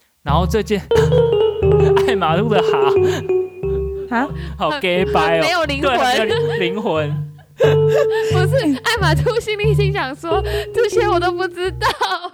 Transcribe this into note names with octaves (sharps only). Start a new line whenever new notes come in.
D2 C#3 E3
A#4
E2 C3 D#3 A4
B4
A#4
G#4
A4
E2 C3 D#3 G4
G#4
G4
G2 D#3
A4
G#4
G4
G2 D#3 F#4
F#4
C#2 C#3 E3 G4
C#2 C#3 E3
D2 C#3 E3 G#4
D2 C#3 E3
A4
G2 D3 A#4
G2 D3
G2 D3 A4
G2 D3
D#2 D3
D#2 D3
C2 B2 G#4
G#4
G4
F#4
C2 B2 F4
C2 B2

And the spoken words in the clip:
然后这件爱马路的哈，啊，好 gay 白哦。没，有灵魂，灵灵魂。不是艾玛兔心里心想说这些我都不知道，